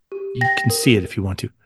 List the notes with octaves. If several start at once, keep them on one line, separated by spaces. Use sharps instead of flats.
G4
G5 A#6
A#4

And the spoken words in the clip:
you can see it if you want to.